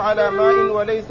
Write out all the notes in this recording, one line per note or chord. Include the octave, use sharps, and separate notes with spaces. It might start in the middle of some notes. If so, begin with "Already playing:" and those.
A#4
G4
G4